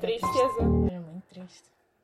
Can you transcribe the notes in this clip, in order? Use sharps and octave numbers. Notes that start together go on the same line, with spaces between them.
C6
D#1